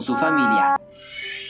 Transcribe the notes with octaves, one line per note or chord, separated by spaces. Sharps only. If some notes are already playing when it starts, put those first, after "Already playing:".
C#4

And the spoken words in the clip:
su familia.